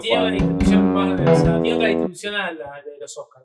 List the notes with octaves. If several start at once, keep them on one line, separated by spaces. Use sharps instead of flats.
F#2
E3
F#3
F#2 G3
E2 D3
E3
D3
E3